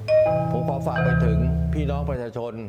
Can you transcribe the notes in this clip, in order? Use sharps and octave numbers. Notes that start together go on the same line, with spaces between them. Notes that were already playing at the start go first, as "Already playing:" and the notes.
Already playing: A2
D#5
E2 C3 E3
D2 C3 E3